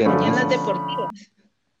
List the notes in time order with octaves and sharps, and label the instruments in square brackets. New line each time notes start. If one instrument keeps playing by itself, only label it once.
[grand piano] D3 F3 A3 C#4 [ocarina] B5